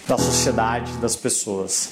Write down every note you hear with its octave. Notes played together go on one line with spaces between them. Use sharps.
E2 B2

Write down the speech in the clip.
da sociedade, das pessoas.